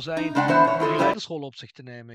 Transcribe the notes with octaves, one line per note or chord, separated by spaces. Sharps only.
D#4
C#3 G#3 D4 D5 F#5 G5
E3 B3 C5 E5
B2 C#5
E4 F4 A4 D#5
F#3 G3 E4 G4 A#4 D5